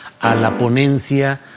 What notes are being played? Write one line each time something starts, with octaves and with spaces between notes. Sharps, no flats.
G3 G#3 A#3 B3 D4 F4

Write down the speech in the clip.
a la ponencia